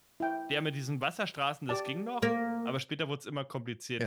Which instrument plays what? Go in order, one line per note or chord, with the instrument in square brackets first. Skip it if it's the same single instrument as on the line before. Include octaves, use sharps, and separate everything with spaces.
[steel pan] E4 G5
G4 D5 A5
[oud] A#3